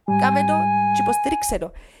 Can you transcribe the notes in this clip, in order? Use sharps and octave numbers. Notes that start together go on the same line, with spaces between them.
G#2 G3 G#5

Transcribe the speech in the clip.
κάμε το και υποστήριξε το.